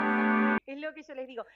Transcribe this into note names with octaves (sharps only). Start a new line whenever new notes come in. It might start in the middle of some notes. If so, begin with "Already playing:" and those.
Already playing: A3 B3 D4 G4 C#5